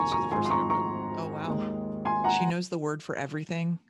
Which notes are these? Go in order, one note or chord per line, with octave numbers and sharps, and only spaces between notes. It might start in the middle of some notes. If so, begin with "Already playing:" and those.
Already playing: F1 D#2 D#3 G#5 A#5 C#6
A#5 C#6
G#1 G#2 F3 G#5 C6
C6
A#5 C#6
A#5 C#6
D#2 D#3 G#3
G#5 C6
F#5 A#5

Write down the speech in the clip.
This is the first thing I've read. Oh wow. She knows the word for everything.